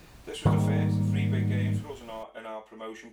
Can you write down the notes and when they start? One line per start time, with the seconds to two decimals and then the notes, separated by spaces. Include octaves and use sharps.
0.45 G#2 D#3 G3 A#3